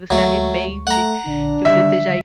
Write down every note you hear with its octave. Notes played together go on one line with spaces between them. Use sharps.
D2 F#3 G#3 A3 C#6
A3 F#5 A#5
A#1 D3 D4
D3 D#3 G3 E5